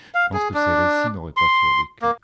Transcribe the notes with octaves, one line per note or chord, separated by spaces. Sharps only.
F5
G#4
D4
C6
A#3